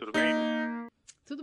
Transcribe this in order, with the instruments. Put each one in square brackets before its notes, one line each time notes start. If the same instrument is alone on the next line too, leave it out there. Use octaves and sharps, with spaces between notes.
[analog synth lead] A#3 [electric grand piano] D#4 B6